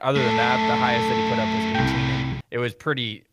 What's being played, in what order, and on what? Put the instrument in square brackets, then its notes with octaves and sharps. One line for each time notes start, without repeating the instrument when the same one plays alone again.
[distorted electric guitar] F#2 D4 [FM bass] A3 [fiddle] A4
[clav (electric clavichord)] C2 G5 [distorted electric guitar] A#2 C#3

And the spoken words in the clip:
Other than that, the highest that he put up was 18 and it was pretty